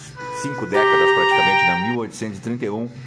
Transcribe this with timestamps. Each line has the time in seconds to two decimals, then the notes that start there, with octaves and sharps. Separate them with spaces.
0.17 B4
0.74 G4 A#5
1.31 G5